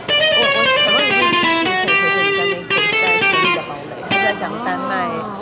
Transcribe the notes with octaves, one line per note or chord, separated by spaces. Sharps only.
D5
D#5
D5
C#5
C#5
C5
D5
D5
G#4
G4
F4
F4
E4
F#4
G4
G4
G#4
A4
A4
G4
F#4
F4
G4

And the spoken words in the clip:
我我想到一部剧可以推荐你在 Netflix 在《权力的堡垒》，他就在讲丹麦